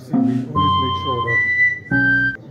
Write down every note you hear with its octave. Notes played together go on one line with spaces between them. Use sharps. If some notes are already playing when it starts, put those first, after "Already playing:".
A#3 C4
F#2 C6
B6
B1 C#4 G6